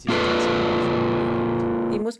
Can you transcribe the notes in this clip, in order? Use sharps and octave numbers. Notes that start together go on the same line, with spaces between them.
A#3 F4 A4 B4